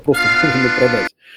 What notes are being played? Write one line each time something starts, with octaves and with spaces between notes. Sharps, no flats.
B3 D4 F4 F5